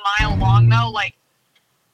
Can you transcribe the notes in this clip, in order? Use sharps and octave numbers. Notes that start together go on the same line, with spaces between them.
D3
F#2
A#2